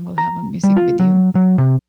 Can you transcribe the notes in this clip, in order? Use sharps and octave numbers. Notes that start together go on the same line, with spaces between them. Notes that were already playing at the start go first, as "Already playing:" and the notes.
A#5
G3
F4
F#3
F#3
C3